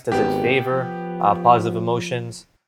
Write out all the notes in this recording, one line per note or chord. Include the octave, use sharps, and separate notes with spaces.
G#1 B3 G4
F3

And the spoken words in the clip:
Does it favor uh, positive emotions?